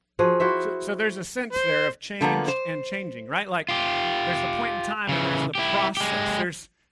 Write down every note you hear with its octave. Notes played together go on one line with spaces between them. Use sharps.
F3 F#4 G#4
E4 F#4 C5 E5
C5
D3 F3 A#3 B3
C5
F4 G4
C#3 E3
E4 G4
G#3 G4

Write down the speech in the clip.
So, so there's a sense there of changed and changing, right? Like there's the point in time and there's the process. There's